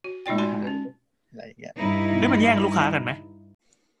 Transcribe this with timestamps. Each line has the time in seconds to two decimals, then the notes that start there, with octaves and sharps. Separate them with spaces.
0.04 F#4
0.26 G#3 D#4 F4 D5 G5
0.38 F#4 D5 G#5 C6
0.67 C#4
1.78 G2 D#4 E4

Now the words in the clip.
นะฮะอะไรอย่างเงี้ยเฮ้ยมันแย่งลูกค้ากันไหม